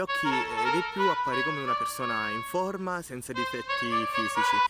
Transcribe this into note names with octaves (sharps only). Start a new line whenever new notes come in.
C#5
A#4
A4
A4
A#4
B4
C#5
D5
C#5
C5
C#5
D5
C#5
B4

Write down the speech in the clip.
occhi eh, dei più appari come una persona in forma, senza difetti fisici.